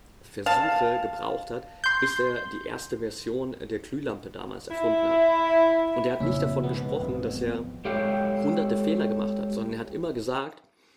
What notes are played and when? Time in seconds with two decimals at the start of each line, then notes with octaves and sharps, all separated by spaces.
0.46 F5 A5
1.84 C6 G6
4.71 E4
6.20 F1 A#1 F2 C#3 A#3 C#4 E4 E5
6.64 G#2 B2 B3
7.00 D1 G#1 F2
7.85 G#3 G4 A4 C#5 F5 G5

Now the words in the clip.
Versuche gebraucht hat, bis er die erste Version der Glühlampe damals erfunden hat. Und er hat nicht davon gesprochen, dass er hunderte Fehler gemacht hat, sondern er hat immer gesagt,